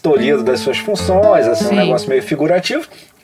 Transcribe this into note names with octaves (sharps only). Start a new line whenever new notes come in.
A3
A4
F2
E4
G#3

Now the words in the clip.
tolhido das suas funções, assim, um negócio meio figurativo.